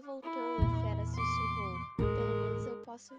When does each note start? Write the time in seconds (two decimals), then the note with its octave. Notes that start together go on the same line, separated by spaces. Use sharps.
0.23 E4
0.58 E2 A#2
1.14 C6 D6
1.99 A1 D2 G#3 A#4